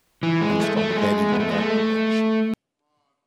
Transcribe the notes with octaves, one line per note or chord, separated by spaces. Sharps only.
E3
G#3
A3
A3
F#3
G#3
B3
A3
G#3
A3